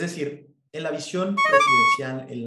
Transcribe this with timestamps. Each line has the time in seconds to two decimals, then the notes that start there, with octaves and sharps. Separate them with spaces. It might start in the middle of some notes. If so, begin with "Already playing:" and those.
1.38 C#6
1.45 D#5
1.52 C#5
1.60 D6
1.67 C#6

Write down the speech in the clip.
decir, en la visión presidencial, en